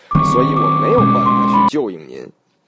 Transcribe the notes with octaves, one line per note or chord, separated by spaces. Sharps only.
D6
D#3 G3 C4 C#6
D6
B2 G#3 C#4 D6
C6
B5